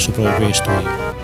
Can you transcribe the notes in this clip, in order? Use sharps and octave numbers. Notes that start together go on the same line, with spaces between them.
F4 F#4 G#4 A#4 D5 E5
D2 E3 F3 A#3
D5 G5
A#3 C#4 D4 E4 G4 C5
G4 A#4
G#3 A#4